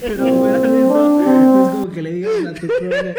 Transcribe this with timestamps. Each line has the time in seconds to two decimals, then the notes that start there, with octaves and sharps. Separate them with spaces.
0.17 C2 A#2 G3 C4
0.88 D4
1.24 C4